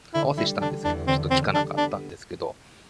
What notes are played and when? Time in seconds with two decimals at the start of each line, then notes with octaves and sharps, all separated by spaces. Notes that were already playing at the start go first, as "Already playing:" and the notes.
0.14 D3 E4
0.37 G3 E4
0.61 D3 D4
0.84 E2 D4
1.07 D3 C4
1.30 D3 C4
1.54 G3 D4
1.78 B3 D4